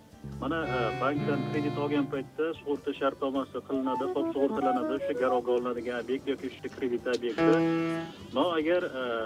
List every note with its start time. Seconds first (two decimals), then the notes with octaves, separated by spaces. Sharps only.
0.24 C#2
0.62 C3 F#4
1.17 B2 D3 G#3 F4
3.71 E5
3.85 A5
4.03 F#4
4.17 E4
4.37 C#5
4.49 A3
4.61 F#5
4.80 D#4
4.99 C#5
5.14 B4
5.27 F#5
5.46 F#4
7.38 E3